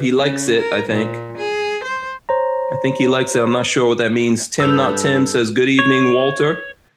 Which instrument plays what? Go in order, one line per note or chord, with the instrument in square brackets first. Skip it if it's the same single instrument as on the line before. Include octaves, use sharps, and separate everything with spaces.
[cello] C#3
A#4
A#2
G#4
C5
[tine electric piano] C5 C#5 A#5
[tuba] G2 [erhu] A4 [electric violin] B4 [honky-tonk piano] E6 G6 F7
[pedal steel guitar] C#5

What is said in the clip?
He likes it. I think. I think he likes it. I'm not sure what that means. Tim, not Tim, says good evening, Walter.